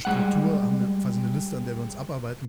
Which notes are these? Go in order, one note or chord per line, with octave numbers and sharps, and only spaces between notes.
G3 G#3 F#5